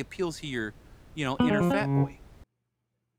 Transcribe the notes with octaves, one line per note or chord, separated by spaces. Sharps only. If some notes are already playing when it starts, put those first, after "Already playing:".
B3
G#3
F3
C#4
C#3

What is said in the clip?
appeals to your, you know, inner fat boy. He